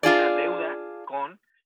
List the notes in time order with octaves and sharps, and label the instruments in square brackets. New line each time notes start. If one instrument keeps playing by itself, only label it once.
[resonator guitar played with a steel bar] D4 F4 G#4 D5